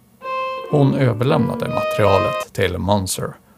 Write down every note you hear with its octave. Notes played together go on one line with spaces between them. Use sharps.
C5
D4 F#4
A#3 B4
D#5
C5 D#5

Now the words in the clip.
Hon överlämnade materialet till Munzer